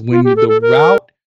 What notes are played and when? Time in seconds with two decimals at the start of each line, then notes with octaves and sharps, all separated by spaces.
0.11 F4
0.24 G4
0.36 A4
0.48 A4
0.62 A#4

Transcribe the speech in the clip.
When you, the route